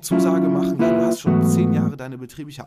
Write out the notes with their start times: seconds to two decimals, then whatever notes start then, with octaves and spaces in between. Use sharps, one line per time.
0.11 F#3 C#4 E4 F4
0.79 A#3 E4 F4 B4 E5
1.26 G#2 E3 F#3 A3 B3 F#4